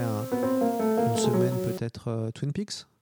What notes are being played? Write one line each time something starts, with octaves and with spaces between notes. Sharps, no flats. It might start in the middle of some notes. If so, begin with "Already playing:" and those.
Already playing: C4
B3
C4
A#3
A3
A#3
A3
G#3
F#3
F#3